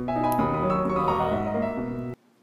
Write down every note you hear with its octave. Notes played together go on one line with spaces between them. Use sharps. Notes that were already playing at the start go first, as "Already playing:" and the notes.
Already playing: B2
E5 G#5
D#4
G#5 B5
D#2 B5 D#6
B5 D#6
F#3
C#6 E6
D#2 C#6
B5 D#6
E1 A#5 C#6
D#5 F#5
G#2 E5
D#5
A#3
E5
B2